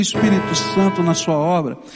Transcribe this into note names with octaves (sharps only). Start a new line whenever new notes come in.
C2 G#2 A3 E4